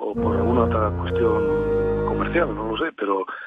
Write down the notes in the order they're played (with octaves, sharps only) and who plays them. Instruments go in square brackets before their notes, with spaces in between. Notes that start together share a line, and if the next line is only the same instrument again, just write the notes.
[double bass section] A#1 F2 [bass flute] A#3
[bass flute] A#4
[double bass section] G#1 D#3